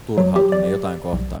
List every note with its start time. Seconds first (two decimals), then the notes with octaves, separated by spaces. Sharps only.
0.18 F#3
0.36 G4
0.52 D5
1.13 B1